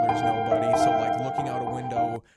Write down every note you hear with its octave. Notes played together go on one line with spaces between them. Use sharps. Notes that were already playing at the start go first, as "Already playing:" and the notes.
Already playing: F5
G5
F5
E5
G5
F5
G5
G5
F5